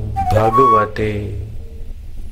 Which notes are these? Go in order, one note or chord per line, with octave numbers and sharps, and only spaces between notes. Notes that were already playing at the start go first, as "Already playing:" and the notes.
G5
F#5
C#5
G5
C#6